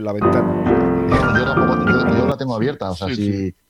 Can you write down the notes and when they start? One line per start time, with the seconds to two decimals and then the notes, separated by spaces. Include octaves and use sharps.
0.21 G1 G2 F3 D#6
0.66 C2 C3 F3 A3
1.11 D#2 D#3 G3 A#3 D6
1.23 F6
1.35 G6
1.46 F6
1.56 D#2 D3 F3 A3 C4 D6
1.72 D6
1.87 F6
2.02 F2 C3 G3 A#3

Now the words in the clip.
la ventana, o sea que. No, no, yo tampoco, yo, yo la tengo abierta, o sea, si,